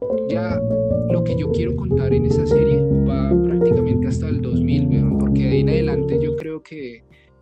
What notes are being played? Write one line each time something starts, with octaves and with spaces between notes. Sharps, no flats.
B4
A3 C5
A2 C#5
A#1 C#5
A3 C#5
A#1 D5
E3 C5
F1 B4
A4
D#2 A#4
F1
F1 G#4
D#2 G#4
D3 A4
C#2 A#4
C#3
C#2
C#2
F3
F3
A#4
E1 A4
E1
E1
E1
E2
C#3
C#2
C#2
C#3
C#2 G#4
F3 A#4
C#3 A4
D#2 A#4